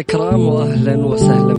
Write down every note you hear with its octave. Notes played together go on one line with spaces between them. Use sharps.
A4
B2 A3
B2 A3
A4
D3 G3 G4